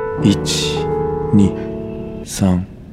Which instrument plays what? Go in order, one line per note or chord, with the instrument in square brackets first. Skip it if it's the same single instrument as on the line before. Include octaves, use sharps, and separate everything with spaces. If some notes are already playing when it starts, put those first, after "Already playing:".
Already playing: [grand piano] A4 B4
D#2 D3 F#3
A#4
A4
G#4
A4
A2 F#3